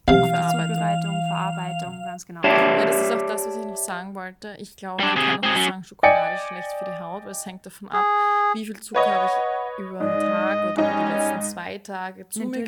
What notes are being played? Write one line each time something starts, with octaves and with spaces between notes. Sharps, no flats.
B1 C3 E3 F5
G4 C#5 D5 E5 A5
G3 D4
C3 G#4
C4 G#4
F#3 C#4
D5 D#5 G5 G#5 C#7
G#4
B4 C#5 D#5 F#5
G#2 D5 D#5
G#2 G3 C#4 D#4 G#5